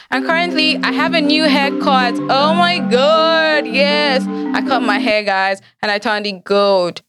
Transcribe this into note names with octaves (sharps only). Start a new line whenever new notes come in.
C4 G4 C5
F#3
C4 G4 C5
F#3
C4 G4 A#4
F#3
C4 G4 A#4
G3
D4 G4 C5
G3
D4 G4 C5
D3
G3 A#3
D3
G3 A#3
A#3
D#4 A4
A#3
D#4 A4
G3
A#3 D4 A4
G3
A#3 D4 A4
C4
D#4 G4 D5
C4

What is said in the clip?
And currently, I have a new haircut. Oh my God, yes. I cut my hair, guys, and I turned it gold.